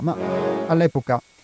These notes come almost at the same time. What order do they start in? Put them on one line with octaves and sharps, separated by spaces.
F#2 A2 G#3 C#3 F#3